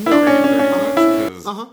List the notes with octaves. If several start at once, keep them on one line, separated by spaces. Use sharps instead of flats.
E4
D4
C#4
C#4
C#4
E4